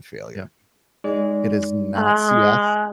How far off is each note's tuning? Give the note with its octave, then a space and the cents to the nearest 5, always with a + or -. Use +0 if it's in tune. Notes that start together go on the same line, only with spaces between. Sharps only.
G#3 -10 D#4 +0 D5 -35